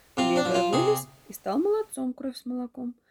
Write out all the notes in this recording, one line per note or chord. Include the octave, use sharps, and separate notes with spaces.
C3 F4
D4
F3
F4
C3 G#4